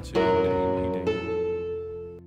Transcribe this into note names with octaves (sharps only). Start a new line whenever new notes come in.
F#2 F#4 A#4
A4